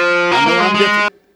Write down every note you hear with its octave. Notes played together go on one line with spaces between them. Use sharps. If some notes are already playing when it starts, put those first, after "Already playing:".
Already playing: F3
A#3
A#3
G#3
G#3